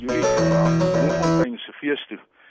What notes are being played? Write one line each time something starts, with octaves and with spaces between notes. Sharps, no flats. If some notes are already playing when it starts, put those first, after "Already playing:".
B2
F#3 A4
E2 F#4
E2
B2
F#3
E2
E2
E3 E4